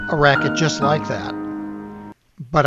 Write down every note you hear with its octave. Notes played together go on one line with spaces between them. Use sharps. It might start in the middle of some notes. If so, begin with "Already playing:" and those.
Already playing: G#2 F#6
D#3 A#3 D#4 F6
G#2 D#6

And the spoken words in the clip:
a racket just like that, but